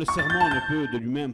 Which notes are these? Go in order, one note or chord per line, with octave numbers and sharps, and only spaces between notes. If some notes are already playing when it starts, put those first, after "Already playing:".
C#6
A6
G6
A5
G6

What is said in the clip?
le serment ne peut de lui-même